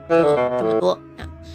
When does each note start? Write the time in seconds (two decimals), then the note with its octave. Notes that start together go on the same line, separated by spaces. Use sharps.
0.11 E3
0.23 D3
0.36 B2
0.49 B2
0.62 A2